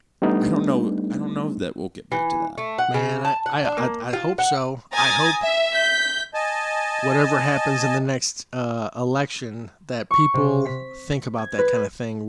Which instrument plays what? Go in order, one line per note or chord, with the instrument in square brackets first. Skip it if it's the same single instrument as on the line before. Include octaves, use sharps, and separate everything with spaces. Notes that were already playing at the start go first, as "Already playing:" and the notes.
[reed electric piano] G3 A3 B3 D4 D#4
[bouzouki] E3
A3
F#5
C#3
A5
F#5
D4
A#3
F4
F#5
[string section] G#5 A#5 D#6 G#6 A6
E5
G6 B6
[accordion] D#5 G#5 A5
[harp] C#6
C3
B6
G#6
B4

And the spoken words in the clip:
I don't know, I don't know that we'll get back to that. Man, I, I, I, I hope so. I hope whatever happens in the next uh, election that people think about that kind of thing